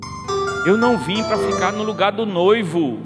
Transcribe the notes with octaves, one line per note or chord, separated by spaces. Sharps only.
C6
G4
F5
A5
E4
G2
D5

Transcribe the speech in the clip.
Eu não vim para ficar no lugar do noivo.